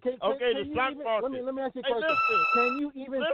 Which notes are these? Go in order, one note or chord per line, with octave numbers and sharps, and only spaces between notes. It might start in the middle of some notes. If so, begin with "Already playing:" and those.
E6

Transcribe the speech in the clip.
Can, can, okay, can the stock even, market. Let me let me ask you a hey, question. listen. Can you even Listen.